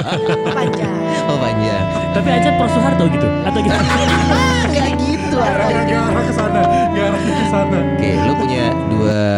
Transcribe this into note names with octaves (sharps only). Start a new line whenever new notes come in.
A2 E3 G3 A4
E4
E4
F2 D3 F3
F4
E4
D4
E2 C#3 E3 C#4
D4
F2 D3 G3 D4
E4
F4
F2 D3 G3 E4
D4
C#4
D4
F2 C#3 E3 E4